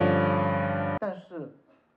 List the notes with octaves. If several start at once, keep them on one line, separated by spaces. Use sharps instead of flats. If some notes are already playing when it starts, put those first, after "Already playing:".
Already playing: G2 D3 F3 C#4